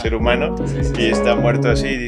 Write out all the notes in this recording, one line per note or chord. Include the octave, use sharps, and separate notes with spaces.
F#3 A#3
C#3 B4
B4
G#3
C#5
C#3 C#5
G#3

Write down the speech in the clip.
ser humano, Sí, sí, y está muerto así